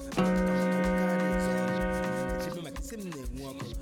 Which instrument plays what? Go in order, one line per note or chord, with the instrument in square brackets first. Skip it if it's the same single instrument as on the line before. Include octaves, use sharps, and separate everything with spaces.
[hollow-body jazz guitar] F#3 [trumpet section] D#4 F#4 [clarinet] C5